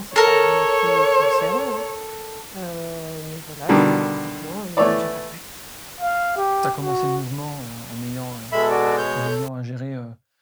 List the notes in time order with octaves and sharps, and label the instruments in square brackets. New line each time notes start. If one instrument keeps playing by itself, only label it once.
[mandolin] A4 A#4 [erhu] C#5
[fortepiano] B2 D3 D#3 G3
E3 A3 B3 C#5 D5
[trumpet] F5
G4
F#4
[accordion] B2 G#3 [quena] A4 [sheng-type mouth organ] E5 B5
[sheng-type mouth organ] F#4 D5
C#5 G6
[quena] A4